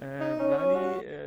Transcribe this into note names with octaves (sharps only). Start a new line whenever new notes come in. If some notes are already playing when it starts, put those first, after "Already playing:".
D#4
C#4
C#4
F#4